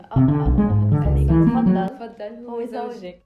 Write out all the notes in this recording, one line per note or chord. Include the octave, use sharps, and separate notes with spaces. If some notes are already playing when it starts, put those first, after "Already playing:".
C3
D3
B1
G#3
G#2
D3
C#2
E3
A#3
F#3